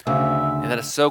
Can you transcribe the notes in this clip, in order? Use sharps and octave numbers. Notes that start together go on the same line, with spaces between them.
D2 C#3 E5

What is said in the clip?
And that is so